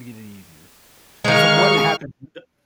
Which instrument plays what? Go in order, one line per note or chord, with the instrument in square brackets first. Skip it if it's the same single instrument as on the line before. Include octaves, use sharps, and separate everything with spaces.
[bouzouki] D#3 G#3 [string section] F5 C#6 F6